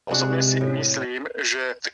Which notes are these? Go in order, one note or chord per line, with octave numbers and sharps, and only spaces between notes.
C3 G#3 D4 F#4
A2